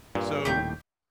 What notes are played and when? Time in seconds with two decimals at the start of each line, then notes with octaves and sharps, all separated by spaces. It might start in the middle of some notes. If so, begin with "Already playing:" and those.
0.15 G2 A#2
0.45 D#1 D#2 A2 G4 C#6 G6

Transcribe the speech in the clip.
So